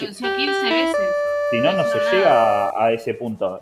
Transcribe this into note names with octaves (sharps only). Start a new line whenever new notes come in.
G4
G4
E4
D5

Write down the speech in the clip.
denunció 15 veces. si no, no se llega a, a ese punto.